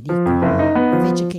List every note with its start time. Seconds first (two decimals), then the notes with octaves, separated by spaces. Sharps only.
0.09 F3
0.26 F2
0.42 F#1
0.59 D#4
0.75 B3
0.92 F3